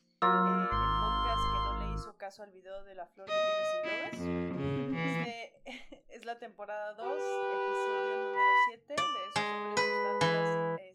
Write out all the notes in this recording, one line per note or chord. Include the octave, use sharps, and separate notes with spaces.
F#3 A#3 F4 E6
G#1 C6
D#5
E4
F2
C#3
E3
G4 B4
B5
D5
G#3
B4
E3